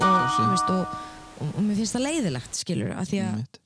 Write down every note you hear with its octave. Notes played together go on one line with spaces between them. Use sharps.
D#4 D#5 F#5 D6